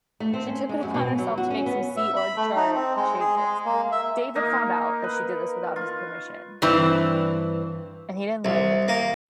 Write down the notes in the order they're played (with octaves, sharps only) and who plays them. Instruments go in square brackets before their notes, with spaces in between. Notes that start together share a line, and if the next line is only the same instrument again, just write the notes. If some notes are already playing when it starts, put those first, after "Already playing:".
[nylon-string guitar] A3
C4
C#4
G#3
F#2
B2
F#3
F#4
C#4
B3
[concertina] E5
B5
A3
D#4
C4
G#3
G#4
G#3
A#3
E5
[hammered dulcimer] A#3 D#4 [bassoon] A#4
[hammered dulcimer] B4
F4 C#6
[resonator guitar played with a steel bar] G2 E3 C4
[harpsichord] C2
A#3